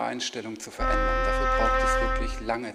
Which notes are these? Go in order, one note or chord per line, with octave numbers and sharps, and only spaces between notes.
E1 C4